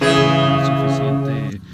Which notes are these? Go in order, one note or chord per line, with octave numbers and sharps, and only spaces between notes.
C#3 E3 G#4